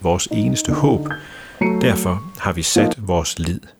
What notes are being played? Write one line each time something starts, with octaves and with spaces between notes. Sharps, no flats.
D#4
D3 D#4
G6
F#3 A3 A#5 C7 C#7 D#7
C#6
F3 A#3 D#4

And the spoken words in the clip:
Vores eneste håb. Derfor har vi sat vores lid